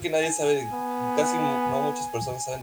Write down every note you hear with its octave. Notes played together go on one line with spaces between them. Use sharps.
G#5
B3